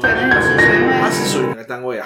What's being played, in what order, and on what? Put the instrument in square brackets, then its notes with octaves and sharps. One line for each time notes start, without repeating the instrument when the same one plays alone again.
[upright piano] D2 [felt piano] G6
[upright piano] D3 [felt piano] G#6
[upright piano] F3 [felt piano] A#6
[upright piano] D3
G3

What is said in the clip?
对，年久失修，因为他是属于哪个单位啊？